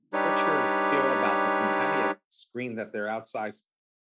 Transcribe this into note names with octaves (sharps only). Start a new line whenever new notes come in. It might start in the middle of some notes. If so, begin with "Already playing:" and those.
G3 D4 D#4 G4 B4 C#5